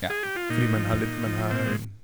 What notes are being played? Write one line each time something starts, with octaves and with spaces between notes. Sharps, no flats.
G#4
G4
F4
A#2 D#4
F3
A#2
F3
A#2 C4
G#3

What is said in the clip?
Ja. Fordi man har lidt, man har, øh,